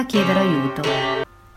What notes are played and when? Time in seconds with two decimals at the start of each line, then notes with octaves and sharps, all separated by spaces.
0.13 C3 C#4 C5
0.84 C3 A3 C#4 G4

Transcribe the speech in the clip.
a chiedere aiuto.